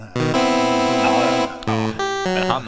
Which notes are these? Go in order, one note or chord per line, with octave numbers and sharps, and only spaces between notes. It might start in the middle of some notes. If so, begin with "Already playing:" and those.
B2 D#3
B3 C4 E4
A2
G4
F#3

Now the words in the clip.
här. När han är domaren Ja, ja. där. Ja, men han